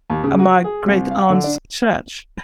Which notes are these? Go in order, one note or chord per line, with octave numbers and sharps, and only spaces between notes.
D#2
C#3
F#4
G#4
C2
F5
D3
D4